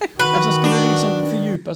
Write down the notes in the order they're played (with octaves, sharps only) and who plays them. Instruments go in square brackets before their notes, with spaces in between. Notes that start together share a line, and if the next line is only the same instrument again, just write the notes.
[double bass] D#3 [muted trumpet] F#4 [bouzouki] B4
[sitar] D4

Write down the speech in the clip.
Och så skulle du liksom fördjupa